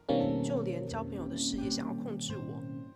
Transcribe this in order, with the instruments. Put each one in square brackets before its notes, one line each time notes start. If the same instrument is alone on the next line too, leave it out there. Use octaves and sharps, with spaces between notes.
[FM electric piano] B2 D#3 G3 A#3 C4 C#4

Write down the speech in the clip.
就连交朋友的事业想要控制我。